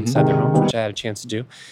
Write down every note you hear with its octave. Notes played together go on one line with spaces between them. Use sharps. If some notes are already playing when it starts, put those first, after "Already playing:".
C3 D#3 G#3
D#3 G3 B3